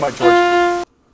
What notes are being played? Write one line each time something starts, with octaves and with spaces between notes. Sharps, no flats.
F4